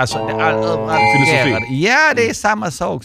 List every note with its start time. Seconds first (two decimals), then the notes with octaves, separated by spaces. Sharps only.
0.11 A2 G5 A#5
0.94 G#5 A#5 C7 D7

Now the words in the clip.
Alltså, det, all, överallt fungerar det. Ja, det är samma sak.